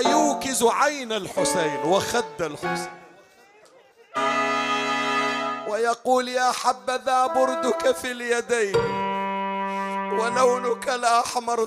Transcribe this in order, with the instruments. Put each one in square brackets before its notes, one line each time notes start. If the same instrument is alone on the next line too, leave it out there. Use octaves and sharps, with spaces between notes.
[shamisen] F#3 A#3 D4
[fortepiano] D4 C#5 [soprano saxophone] A4
[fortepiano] F3 F#5 G#5 [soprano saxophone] C#6
[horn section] C#3 B3 G#4 D#5 E5
[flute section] E4
[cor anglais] G3 [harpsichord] A#4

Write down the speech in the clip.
يوكز عين الحسين وخد الحسين. ويقول يا حبذا بردك في اليدين ولونك الأحمر